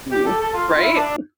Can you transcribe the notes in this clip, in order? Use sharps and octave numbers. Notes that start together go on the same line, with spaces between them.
G4
A4
A4
F4
C4
F4
E4
D4